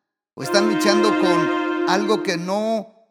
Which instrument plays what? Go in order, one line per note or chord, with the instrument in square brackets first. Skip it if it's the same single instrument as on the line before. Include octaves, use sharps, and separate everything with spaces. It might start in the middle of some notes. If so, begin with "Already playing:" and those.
[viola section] D#4 F4 C5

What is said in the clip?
o están luchando con algo que no